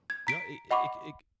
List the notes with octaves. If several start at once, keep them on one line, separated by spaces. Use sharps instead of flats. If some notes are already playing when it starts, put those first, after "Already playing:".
G#6
A#5 B6 D7
D#5 F#5 B5 C#6 D6